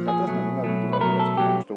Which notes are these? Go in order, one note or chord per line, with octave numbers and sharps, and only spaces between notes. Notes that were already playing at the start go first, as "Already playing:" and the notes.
Already playing: A#2 F3
G#4
B2 F#3 A3
B2 F#3 A3
B4
B2 F#3 A3 A#4
A4
B2 F#3 A3 G4